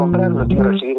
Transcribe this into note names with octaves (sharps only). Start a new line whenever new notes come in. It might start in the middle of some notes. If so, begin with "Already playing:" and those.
Already playing: F3
A#2
C2
F#3
G3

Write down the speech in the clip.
comprar, lo quiero recibir